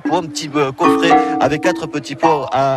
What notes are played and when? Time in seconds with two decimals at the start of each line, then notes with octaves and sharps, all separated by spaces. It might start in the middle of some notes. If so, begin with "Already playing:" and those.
0.05 D4
0.84 C#4 E4 A4 A5 C#6 D6
1.10 D#4 A#4 F5 F#5 D6
1.64 E4
2.23 E5 G#5 A#5 C6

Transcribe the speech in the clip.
pots, un petit coffret avec quatre petits pots à,